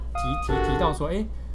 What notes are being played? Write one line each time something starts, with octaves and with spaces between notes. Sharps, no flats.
F5 D#6
G1 D4 F#4 G4 A4 A#4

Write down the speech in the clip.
提提提到说，哎，